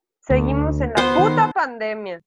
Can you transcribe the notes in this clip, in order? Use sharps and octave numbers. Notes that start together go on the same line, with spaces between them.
D2
B3 C5
D#3